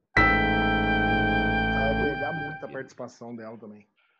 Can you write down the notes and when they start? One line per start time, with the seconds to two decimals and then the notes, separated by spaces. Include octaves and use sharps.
0.17 A1 G#2 G5 E6 B6